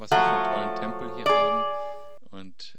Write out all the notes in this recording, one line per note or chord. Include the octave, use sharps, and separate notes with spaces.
F3 F#3 A3 F#4
G#4 D5